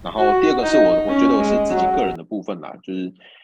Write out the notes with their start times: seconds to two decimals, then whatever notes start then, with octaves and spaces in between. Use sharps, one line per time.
0.18 F#4
0.63 D#4
1.09 C#4
1.39 G#3
1.70 F#3